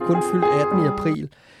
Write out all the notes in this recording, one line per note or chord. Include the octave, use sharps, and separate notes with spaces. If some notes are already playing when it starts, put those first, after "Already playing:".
Already playing: C4 F4 G#4
G#4
G#4
G3